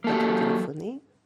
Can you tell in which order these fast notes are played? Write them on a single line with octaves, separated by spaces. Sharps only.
A#3 A4 G4 F#3